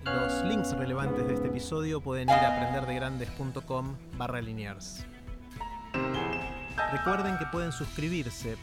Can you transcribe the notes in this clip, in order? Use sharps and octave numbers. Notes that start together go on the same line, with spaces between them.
B3 C#4 C#5 F5 F6 F#6
G#2 C#3 B3
B3 D#5 F5 G#5
A#5
C3 D#3 C4 C5 E7
E2 A2 G#4 G7
E7
D#5 G#5 A5 E6 G6
F#5 D6 F6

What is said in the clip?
los links relevantes de este episodio, pueden ir a aprenderdegrandes.com barra Liniers. Recuerden que pueden suscribirse